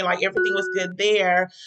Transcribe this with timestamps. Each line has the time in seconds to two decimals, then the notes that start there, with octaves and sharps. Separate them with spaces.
0.37 F#4 F#6